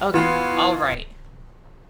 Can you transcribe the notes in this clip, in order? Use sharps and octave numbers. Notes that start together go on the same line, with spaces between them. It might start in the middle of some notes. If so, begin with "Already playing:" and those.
E3 B3 F4 F#4 C6